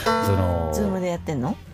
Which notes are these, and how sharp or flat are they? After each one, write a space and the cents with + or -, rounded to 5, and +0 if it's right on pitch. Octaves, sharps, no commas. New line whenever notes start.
A3 +40 B4 +0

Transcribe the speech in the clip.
そのズームでやってんの？